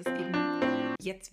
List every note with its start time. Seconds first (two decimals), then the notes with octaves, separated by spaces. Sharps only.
0.06 F3 C4
0.34 F3 D4
0.62 A2 C4